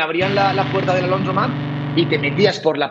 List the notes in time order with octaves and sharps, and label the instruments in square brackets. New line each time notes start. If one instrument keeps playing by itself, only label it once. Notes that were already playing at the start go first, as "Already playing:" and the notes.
[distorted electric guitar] B2 D3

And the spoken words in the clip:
abrían la, la, puerta de la laundromat y te metías por la,